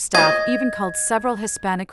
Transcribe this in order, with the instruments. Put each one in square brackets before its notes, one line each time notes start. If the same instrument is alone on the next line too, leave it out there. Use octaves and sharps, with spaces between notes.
[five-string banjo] D#5 [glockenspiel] G#6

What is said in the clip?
staff even called several Hispanic